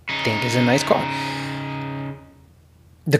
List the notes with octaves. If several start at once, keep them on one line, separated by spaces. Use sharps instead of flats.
C#3 D#4